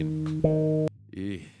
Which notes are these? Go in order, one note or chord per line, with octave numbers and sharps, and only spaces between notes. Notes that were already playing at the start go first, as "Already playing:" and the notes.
Already playing: D#3
D#3